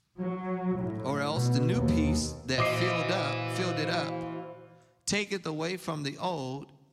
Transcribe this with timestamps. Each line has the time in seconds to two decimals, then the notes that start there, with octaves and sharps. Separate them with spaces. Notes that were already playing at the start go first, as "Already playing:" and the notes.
0.20 F#3
0.78 A2
1.35 B2
1.77 D#2
2.58 A#2 E3 F#4 C5 D#5 F5 D6 C7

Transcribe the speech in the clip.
Or else the new piece that filled up, filled it up, taketh away from the old,